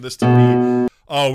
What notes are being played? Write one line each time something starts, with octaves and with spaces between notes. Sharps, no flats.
B2